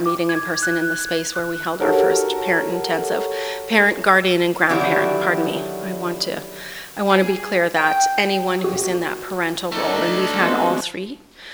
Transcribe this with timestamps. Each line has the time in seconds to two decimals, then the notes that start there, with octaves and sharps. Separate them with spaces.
0.06 D6
0.29 G#6
0.63 F#6
1.36 F#6
1.80 F#4 G4 A4 A#4 C#5
4.69 D3 D#3 F#3 E4 F#4 G4
7.10 G#4
7.77 G5
8.64 F#4
9.72 A3 D4 D#4 A4
10.38 G#3 B3 C4 F#4